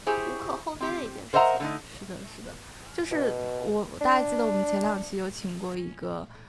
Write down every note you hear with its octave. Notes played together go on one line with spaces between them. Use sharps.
E4 G4 G#4 C5 C#5
C4 G4
A#4 C5 D#5 E5 F#5 A#5
D3 A3 D#4
B2
D4